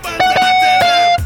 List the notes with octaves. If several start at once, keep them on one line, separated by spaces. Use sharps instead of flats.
F#5
F#5
F5